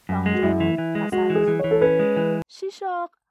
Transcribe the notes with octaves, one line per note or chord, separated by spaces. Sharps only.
F#2
G#3
F#4
F#2 E4
E3
E3
G#3
G#3 F#4
E3
G#4
E3
E3 C#5
A4
C#4 B4
G#3
E3